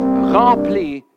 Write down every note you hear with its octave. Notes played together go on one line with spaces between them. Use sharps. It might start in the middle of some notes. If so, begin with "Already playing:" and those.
Already playing: C2 C3 G3 A#3 C4
D4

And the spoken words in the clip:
remplis